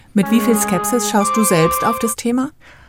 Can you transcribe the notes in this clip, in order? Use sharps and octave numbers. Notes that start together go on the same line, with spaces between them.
G#3 C#4
G#4
C5 D6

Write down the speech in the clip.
Mit wie viel Skepsis schaust du selbst auf das Thema?